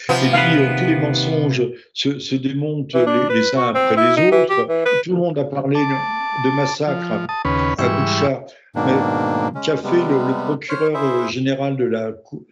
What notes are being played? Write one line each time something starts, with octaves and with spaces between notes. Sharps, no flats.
C3 F3 B3 G4
D#2 B4 F5
E3
D4
B4
F#4
C4
E4
D#4
E3
G4
E3
B4
A5 D6
F3
A5 D#6
D#2 C#3 C#4 B4
G#2 E3 G3 E5 C#6
G#2 B2 D#3 A#3 D4
G#3 C#4
C3 G3 G#3 B3
C5 C#5 F6
E4 G#4 C5 E5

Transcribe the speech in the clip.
Et puis, tous les mensonges se, démontent les, les uns après les autres. Tout le monde a parlé de massacre à Boucha, mais qu'a fait le, procureur euh, général de la